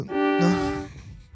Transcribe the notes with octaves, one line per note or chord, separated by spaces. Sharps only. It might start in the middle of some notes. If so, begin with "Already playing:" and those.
D4 G4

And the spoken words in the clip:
noh,